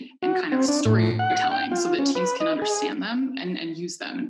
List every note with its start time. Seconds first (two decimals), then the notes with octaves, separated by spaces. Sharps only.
0.23 F#4
0.52 C4
0.68 D4
0.86 A2
1.19 F#5
1.51 G5
1.72 F4
1.98 C#4
2.15 B4
2.40 D#5
2.62 G#4